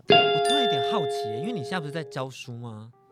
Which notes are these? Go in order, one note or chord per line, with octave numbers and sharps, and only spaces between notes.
G#4 F5